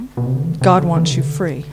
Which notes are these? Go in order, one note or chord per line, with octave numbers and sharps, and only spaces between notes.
B2
C3
D3
E3
C3
D3
E3
D3
C3
D3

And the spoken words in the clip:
God wants you free.